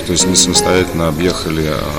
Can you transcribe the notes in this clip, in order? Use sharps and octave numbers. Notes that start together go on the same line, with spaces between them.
F#3 C4 F#4 A#4
D#3 G#4